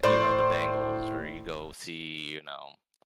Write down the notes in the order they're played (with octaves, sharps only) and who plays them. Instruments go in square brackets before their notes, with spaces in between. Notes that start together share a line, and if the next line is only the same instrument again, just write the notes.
[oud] A2 [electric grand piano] C5 D5 C6